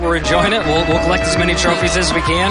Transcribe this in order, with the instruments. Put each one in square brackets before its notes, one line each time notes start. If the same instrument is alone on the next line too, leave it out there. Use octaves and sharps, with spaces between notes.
[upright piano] F#2 [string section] D#5
[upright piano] D#3 [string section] E5
[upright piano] F#2
F#3
F#2
D#4